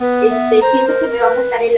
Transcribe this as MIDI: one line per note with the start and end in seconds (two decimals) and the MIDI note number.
0.01 0.59 59
0.01 0.24 71
0.30 0.51 76
0.62 1.05 72
0.62 0.86 82
0.88 1.46 70
1.20 1.56 71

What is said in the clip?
este, siento que me va a faltar el